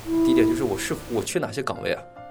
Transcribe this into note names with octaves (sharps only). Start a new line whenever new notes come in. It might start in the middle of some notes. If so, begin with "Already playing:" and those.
E4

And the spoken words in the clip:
第一点就是我是我缺哪些岗位啊，